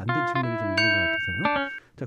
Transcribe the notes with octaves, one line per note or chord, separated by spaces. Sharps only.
F4
F4
E4
G6 C#7 F7
D4
C#4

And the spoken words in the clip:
안된 측면이 좀 있는 것 같아서요. 자